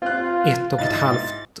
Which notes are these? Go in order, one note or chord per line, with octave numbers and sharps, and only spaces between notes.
C4 F4 F#6
G#2 E4 D#5 A6